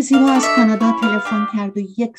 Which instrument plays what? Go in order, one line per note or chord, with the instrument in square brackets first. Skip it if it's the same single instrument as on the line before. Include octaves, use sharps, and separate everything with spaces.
[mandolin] A#3 F5
F5
D4 F#4 A4
E5
A3
C#4 E4
B3 F5
D4 G4